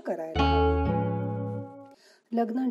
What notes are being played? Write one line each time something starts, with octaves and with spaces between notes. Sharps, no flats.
D#2 C#4 A4 F#5 G5
A2 F3 G#3 B4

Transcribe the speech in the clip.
करायला हवी. लग्न